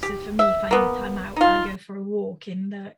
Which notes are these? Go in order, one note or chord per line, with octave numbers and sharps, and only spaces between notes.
G4
E5
A#3 B3
D#4 F4